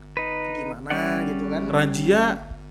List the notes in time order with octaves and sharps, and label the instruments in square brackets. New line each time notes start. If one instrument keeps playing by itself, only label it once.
[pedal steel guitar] D#4 B4
G3 C#4 D5 F#5